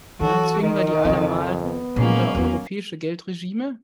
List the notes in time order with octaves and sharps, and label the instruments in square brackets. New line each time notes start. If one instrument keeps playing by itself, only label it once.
[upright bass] E3 [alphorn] F#3 [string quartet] F#4 [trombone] A4
[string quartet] D#3 [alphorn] D#4 [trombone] A#4
[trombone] F2 [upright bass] C#3 C4
[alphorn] B3
[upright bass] A#2 [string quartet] F#3 A#3 C#4 [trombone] G#3
[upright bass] E2 B3 [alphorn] F#4